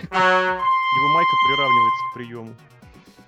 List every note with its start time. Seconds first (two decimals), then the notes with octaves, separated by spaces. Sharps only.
0.13 F#3
0.60 C6